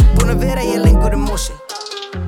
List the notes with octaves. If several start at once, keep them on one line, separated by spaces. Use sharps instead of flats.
F#2 C#3 F3
A#5
G3 G#3 E4 B4
D2 F#3 D#5 A5
C#4